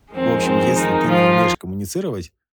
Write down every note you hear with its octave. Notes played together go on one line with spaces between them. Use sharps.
F2 D#3 G#3 C4
C4
D#3 D#4
F3 F4